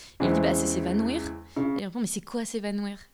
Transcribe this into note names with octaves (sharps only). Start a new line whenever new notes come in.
E2 C#3 E3 G#3 C4
C#3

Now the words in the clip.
Il lui dit bah c'est s'évanouir. Elle lui répond mais c'est quoi s'évanouir?